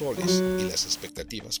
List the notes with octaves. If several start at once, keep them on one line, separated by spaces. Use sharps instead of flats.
F#3
F3
F#3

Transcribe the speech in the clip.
roles y las expectativas